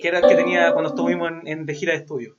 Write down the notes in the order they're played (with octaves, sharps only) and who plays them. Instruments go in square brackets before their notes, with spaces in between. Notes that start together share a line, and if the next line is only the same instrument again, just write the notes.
[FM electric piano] B3 C4 D4 C#5 D5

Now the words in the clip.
Que era el que tenía cuando estuvimos en, en- de gira de estudio.